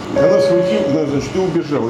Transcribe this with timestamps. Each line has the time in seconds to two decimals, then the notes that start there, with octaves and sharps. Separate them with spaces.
0.16 C#5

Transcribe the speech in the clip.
Она схватила, значит, и убежала.